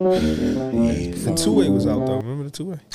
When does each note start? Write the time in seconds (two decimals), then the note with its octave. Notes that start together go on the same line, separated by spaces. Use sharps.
0.01 F#3
0.16 D#2
0.36 E1
0.55 C3
0.72 A#2
0.89 F2
1.15 F1
1.27 E3
1.51 F#2
1.62 G2
1.79 D2
1.96 C3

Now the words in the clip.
Yeah. The two way was out though. Remember the two way?